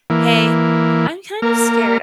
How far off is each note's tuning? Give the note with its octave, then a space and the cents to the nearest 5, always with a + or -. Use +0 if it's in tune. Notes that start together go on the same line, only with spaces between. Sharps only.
E3 +0 A#3 +0
A#3 +0 A#4 -25